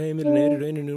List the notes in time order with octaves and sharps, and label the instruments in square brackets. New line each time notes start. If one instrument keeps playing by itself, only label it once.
[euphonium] D4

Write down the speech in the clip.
heimilin er í rauninu